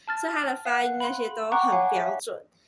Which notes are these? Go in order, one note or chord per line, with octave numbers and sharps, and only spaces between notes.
A5 F6 A6
F5 F#5 F#6
B5 C6
F#5 G5 A#5 C#6 D6 F#6
C#5 F5 F#5 G#5
E5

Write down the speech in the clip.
所以他的发音那些都很标准。